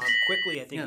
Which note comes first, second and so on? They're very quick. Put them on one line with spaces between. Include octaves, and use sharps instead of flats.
A#6 B6 F#7